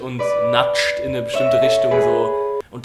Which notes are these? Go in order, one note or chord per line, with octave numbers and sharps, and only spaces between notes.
B4 D5
C#5 E5
A4 C#5
G#4 B4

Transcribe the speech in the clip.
und natscht in eine bestimmte Richtung so. Und